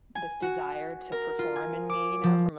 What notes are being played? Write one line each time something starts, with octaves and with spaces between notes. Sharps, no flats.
G#5
F#4
A#4
F4
G#5
D6
F3